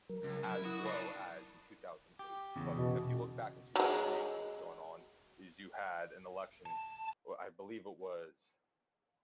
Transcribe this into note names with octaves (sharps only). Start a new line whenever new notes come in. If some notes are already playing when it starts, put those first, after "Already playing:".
F#3 A#4
C#2
E4
E4 F#4 D#6
D4 D#4 B5
G4
E2 C#3
B2
F#3 G#3
A5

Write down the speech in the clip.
as low as in 2008. But if you look back in 2008, what was going on is you had an election. I believe it was